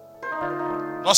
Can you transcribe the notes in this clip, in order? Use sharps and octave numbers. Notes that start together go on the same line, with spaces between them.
C5
D#4
F4
C5
D#4